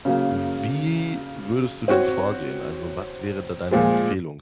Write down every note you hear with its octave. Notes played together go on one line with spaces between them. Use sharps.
C#3 F#3 A#3
C4 F#4 C#5
A#2 F3 G#3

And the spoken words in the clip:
wie würdest du denn vorgehen? Also was wäre da deine Empfehlung?